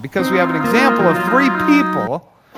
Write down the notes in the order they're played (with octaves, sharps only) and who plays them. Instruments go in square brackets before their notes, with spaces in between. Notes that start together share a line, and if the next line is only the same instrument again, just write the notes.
[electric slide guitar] C4 [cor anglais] D#4
[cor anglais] F4
D#4
[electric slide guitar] A#3 [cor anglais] F4
[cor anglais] D#4
F4
[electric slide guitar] F3 [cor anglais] D#4
[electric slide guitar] F#3
[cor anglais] F4
D#4
F4
D#4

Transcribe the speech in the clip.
Because we have an example of three people